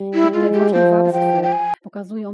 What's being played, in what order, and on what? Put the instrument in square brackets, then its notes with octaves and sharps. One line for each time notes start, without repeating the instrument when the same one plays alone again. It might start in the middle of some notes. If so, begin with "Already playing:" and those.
Already playing: [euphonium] G3
[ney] E4
[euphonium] G#3 [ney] F4
[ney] G4
[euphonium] F3 [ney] C5
[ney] F5
[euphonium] F3 [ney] G5
[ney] G5
G#5